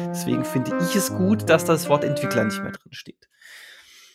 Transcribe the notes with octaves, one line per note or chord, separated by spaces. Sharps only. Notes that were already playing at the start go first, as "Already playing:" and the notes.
Already playing: F3
D#4
C4
G#2
F3
D4
G3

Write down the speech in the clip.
Deswegen finde ich es gut, dass das Wort Entwickler nicht mehr drin steht.